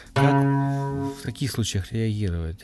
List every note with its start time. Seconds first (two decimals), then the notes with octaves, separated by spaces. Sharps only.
0.16 C#3